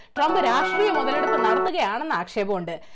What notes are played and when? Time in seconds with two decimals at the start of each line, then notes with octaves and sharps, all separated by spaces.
0.17 F#5
0.28 F#3 A5
0.51 F#3
0.61 F#5
0.73 E4
0.94 A3 F#5
1.11 F#3 E5
1.27 A4
1.38 F#3
1.44 A4